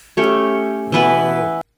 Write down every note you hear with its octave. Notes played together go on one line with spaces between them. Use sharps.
A3 C#4 G4 C#5
E3 B3 E4 B4